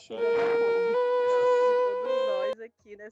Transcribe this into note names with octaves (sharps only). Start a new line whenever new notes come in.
A#4
B4
C5